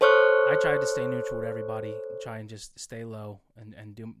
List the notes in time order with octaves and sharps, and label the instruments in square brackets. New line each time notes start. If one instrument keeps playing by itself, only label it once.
[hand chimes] A4 C5 C#5 C#6 F6 F#6